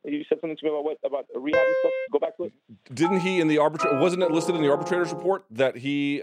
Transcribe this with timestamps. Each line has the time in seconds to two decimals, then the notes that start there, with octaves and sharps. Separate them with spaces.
1.53 C5
3.03 G#5 A5 E6
3.79 E3 C#4 E4 D#6 E6 D#7
4.22 D2 F3 E4 G#4 B4 A#5